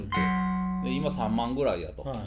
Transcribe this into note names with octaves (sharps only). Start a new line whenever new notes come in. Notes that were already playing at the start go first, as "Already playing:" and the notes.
F#3 F#5 C6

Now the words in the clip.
言って。で今3万ぐらいやとはいはい。